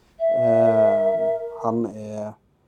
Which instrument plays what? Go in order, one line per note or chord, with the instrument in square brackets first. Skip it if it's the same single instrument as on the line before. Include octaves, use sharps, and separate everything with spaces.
[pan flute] E5
[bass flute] A#4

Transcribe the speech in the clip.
Eh, han er